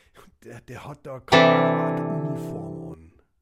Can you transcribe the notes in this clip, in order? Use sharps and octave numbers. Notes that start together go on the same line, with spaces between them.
C3 E3 C4 D4 E4 A4